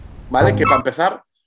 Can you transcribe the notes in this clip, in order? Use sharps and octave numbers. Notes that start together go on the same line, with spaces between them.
G#2 C3
C6 C#6 E6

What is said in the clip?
¿vale? Que para empezar